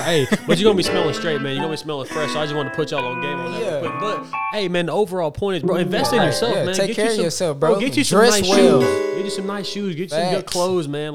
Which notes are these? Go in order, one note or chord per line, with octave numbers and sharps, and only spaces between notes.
B3
F2 G#3 D4 F#4
D2 G#2 A3 G#4 A#4 C5 D5 F#7
E6 G6
G6
G3 F#4 A5
B3 F#4
C4 E4
F3 B4
E3 C4 D4 C#6 D#6
G5 A5 C#6
F#3 F4
G#5 A5 D6
C5 D5 G5 G6 G#6 A#6
B3 D#4 G4
G#3 B4 C#5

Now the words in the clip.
hey, but you're gonna be smelling straight, man. You're gonna be smelling fresh. So I just want to put y'all on game on that real Yeah. quick. But hey, man, the overall point is, bro, invest Yeah, in like, yourself, yeah, man. take Get care you of some, yourself, bro. Get you some Dress nice well. shoes. Get you some nice shoes. Get you some good clothes, man.